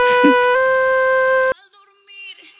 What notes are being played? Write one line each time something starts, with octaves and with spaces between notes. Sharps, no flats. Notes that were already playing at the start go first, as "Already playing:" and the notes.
Already playing: B4
C5